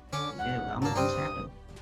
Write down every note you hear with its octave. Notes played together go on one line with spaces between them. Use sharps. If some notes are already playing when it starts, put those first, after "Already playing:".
D3 C#4 D6
G#2 F#5
F#3 A#3 A5
G2 G3 C4 D4 D#6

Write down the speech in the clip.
thì cái điều đó mới chính xác được.